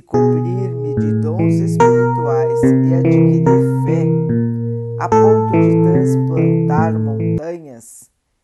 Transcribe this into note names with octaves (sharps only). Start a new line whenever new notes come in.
B2 G#4
A2
E3
B2 A#4
C3
E3
C3 A#4
E3
A#2
A2 A4
E3
C3
E3
A2
E3